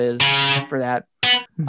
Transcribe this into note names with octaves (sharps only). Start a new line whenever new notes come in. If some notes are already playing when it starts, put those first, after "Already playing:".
C#3
B3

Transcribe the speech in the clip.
is for that. Mhm.